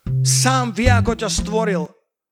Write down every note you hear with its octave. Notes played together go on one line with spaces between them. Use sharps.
C3
G2
E3
F3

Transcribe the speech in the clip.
Sám vie, ako ťa stvoril.